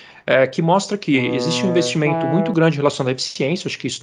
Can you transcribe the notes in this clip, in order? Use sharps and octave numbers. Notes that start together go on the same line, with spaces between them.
B2
E3